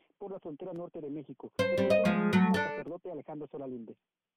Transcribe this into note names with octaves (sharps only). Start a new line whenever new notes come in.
C5
G3 C4
D#5
F3 G#3
F#3 A3
D4 A4